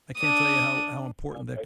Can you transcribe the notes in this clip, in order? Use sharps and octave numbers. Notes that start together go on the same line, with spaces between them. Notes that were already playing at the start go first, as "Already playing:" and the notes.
D4 D#6